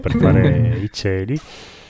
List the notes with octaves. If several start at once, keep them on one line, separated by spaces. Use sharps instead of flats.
A#3
F#3
D3
A#2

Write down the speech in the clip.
per fare i cieli.